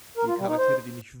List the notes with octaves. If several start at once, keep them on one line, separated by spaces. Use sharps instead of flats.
A#4
F4
G3
D#4
C5